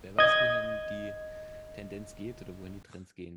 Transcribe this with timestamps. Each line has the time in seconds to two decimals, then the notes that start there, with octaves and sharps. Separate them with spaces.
0.19 D#5 G#6